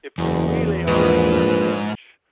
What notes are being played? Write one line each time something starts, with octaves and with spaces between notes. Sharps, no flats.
F#1 E2
A#1 G#2 B4